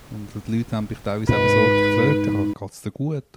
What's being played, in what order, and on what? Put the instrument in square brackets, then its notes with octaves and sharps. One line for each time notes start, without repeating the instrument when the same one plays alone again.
[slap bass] G#2 [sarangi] B4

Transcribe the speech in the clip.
Und die Leute haben mich teilweise auch besorgt gefragt, ja, geht es dir gut?